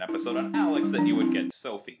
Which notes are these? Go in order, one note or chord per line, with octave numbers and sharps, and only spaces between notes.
D4 E4
G3
E4
G3
D4
D4
E4
G3
F3 D4
C4
E4
C4